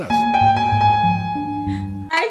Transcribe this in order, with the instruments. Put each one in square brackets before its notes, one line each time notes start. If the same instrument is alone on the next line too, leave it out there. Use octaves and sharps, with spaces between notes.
[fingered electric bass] A#3 [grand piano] G#5
[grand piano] G5
[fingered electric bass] G#2
[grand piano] G#5
[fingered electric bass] G#2
[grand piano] G#5
[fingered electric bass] F3
D4
G2